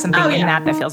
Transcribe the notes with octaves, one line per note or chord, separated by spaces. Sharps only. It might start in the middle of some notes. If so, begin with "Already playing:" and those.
Already playing: D#4
D#3
D#4
D#4